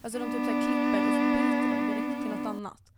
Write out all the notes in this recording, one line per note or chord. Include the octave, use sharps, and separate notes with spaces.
B3 D4